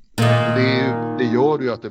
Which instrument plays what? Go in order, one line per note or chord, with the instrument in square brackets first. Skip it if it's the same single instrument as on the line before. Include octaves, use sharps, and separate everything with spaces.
[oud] A#2 D#3